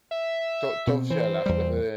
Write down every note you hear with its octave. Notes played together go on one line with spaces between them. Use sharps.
E5
B2 C4
E3 C4
E2 G3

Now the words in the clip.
טוב, טוב שהלכת,